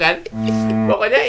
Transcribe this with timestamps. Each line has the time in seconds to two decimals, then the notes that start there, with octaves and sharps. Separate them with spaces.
0.35 A2